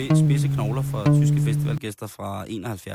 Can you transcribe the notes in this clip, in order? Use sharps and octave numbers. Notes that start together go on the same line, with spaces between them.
D#3
D3
C#3
D3